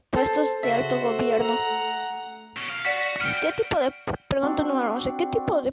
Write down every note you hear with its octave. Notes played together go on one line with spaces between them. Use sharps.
A4 C5
C#3 F#4 C5 E5
A4
F#5 A#5
A3
B2 C#4
F5
F#4 D5 F#5 B6
B3 G5 F6
C4 D4 F#4